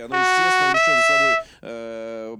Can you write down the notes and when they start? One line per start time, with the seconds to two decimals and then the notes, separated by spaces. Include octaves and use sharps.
0.13 F#4
0.74 E5